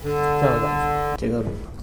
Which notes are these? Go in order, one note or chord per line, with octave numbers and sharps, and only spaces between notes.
D3